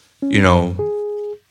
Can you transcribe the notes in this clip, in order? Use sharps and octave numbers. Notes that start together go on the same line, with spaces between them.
C#4
F#2
G#4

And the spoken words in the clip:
you know